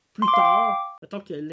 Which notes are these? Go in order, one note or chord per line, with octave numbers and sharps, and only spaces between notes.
C6
D6
F5
G5
D6